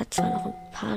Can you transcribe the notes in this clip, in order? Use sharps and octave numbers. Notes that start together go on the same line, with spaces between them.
F3 F#5